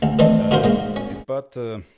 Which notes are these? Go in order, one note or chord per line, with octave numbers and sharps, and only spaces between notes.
D2
D#3 E3 A3 C4 D4 D#4
D3 F4 F#4 A#4 C5
G#2 A#3
C#4